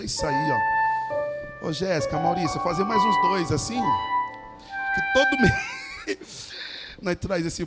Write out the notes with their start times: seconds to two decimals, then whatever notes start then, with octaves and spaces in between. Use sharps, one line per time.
0.19 C#5 A5
1.10 D5
2.00 C#5
2.13 F#5
2.24 G5
2.45 C#6
2.69 D6
2.90 B5 C#6
3.76 G5
3.82 A5 B5
4.72 G5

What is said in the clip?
É isso aí, ó. Ô, Jéssica, Maurício, fazer mais uns dois assim. Que todo mês nós traz esse